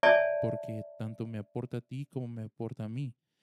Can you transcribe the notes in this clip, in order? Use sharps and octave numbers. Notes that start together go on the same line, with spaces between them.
C#5 D5 E5 G#5 A5